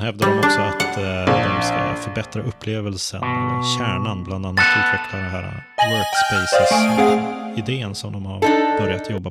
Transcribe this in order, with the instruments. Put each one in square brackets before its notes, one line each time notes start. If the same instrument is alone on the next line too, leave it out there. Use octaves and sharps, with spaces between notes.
[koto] G3
D4
F#5
[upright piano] A#1
[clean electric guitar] B2
[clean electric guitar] B3 A4 [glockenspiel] F#6 A6
[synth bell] D#5 G#5 A#6 F#7
G5 F6 G6
F6
C5 D5 D#5 F5 D#6
A3 G#5 D7
C4 G#4 F5 F#5
[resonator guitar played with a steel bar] D4 D#4 A4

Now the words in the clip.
hävdar de också att eh, de ska förbättra upplevelsen, eller kärnan, bland annat utveckla det här workspaces-idén som de har börjat jobba